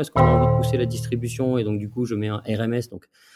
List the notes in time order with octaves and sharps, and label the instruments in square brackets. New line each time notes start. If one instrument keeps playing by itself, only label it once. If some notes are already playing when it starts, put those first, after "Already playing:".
[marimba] D#2 A#2 D#3 C5 G5 C6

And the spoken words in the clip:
Est-ce qu'on a envie de pousser la distribution et donc du coup je mets un RMS donc